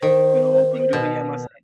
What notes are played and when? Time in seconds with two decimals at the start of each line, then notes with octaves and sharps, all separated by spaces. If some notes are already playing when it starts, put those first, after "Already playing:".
0.02 D#3 C5
0.93 B2